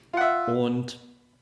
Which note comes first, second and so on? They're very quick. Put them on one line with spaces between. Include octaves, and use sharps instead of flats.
F4 F#5 E5